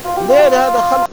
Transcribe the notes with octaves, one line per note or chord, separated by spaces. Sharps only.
F4
G4
F4
G4
F4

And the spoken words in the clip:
ليه؟ هذا خلق